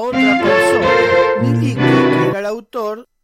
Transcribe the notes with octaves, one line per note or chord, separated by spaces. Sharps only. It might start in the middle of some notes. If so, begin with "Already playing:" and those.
C4 F5
F4 A4 C#5
F4 A4 A#4 C5
A#2
C3 D#3 D4 E4 F#4 B4